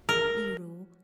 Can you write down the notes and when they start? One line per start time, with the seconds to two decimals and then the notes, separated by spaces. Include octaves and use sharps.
0.09 A#4